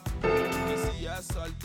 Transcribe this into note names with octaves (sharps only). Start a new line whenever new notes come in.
C2 C3 F3 A4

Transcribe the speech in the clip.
Du kan sige jeg er solgt.